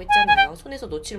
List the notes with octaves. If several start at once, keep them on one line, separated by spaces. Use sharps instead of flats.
G#5
G#5
G5